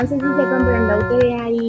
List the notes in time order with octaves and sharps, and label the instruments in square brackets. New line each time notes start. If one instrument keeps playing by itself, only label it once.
[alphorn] F#3 [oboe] F4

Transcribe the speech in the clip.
sé si sepan, pero en la UTD hay